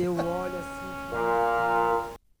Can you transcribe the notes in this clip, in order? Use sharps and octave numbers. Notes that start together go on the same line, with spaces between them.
C#4
A#2 F5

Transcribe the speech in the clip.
eu olho assim, eu falo, meu Deus.